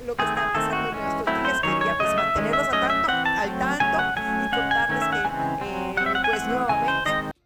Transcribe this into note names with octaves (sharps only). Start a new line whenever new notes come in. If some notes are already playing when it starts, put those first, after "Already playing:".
D#3 A3 C4 G#4
G#4
D#3 A3 C4 A4
F#4
E3 G#3 C#4
F#3 A3 C4 E4
C5
D#3 F#3 C#4 C#5
C#5
C#3 F#3 A3 D#5
E5
D#3 G#3 C#4
E5
F#3 A3 C#4 D#5
E5
E3 C4 F#5
A5
F#3 A3 C4
C#3 F#3 A3 C#4 G#5
F#5
F#3 A3 C#4 G#5
C#3 G#3 C#4 F#5
G#5
D#3 A3 C#4
E5
F#5
C#3 E3 G#3 C4 G#5
F#3 C4
F#3 C4 F#5
E5
F#5
G#5
E3 A3 C4 F#5
C#3 E3 G#3 G#5
C5
D#3 G#3 C4 D#5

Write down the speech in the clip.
lo que está pasando en estos días. Quería pues mantenerlos a tanto, al tanto y contarles que eh, pues nuevamente